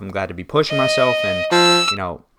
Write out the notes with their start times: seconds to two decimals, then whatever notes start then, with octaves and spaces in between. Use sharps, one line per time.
0.68 D#5
1.51 F3 E6